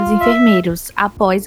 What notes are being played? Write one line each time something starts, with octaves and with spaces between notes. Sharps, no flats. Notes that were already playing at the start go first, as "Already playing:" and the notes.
Already playing: F4
E5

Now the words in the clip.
dos enfermeiros após